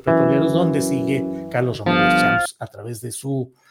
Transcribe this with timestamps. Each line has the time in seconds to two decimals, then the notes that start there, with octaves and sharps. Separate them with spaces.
0.08 F#2 E3
1.86 G1 F3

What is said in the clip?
petroleros, donde sigue Carlos Romero de Champs a través de su